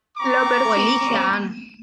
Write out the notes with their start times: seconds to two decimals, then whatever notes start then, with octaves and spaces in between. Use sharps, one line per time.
0.18 C4 A#5 C#6 D6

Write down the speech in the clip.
Lo o elige a Anne.